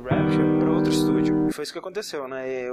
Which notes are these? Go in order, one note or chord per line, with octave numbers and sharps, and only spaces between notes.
D#3 G3 B3